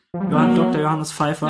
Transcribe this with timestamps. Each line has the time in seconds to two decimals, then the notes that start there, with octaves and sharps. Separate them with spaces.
0.14 F3
0.20 G3
0.27 F3
0.33 D4
0.40 F#3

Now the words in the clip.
Johann, Mhm. Dr. Johannes Pfeiffer.